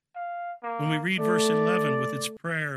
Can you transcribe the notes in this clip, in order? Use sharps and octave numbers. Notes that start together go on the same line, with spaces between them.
F5
A#3
A3 D5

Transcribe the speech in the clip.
When we read verse 11 with its prayer